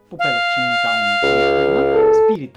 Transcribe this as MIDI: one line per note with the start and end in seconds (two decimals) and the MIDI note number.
0.19 2.02 77
1.23 2.17 37
1.93 2.31 69